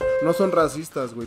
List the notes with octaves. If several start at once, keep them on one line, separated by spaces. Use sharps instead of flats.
C5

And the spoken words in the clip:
no son racistas, güey.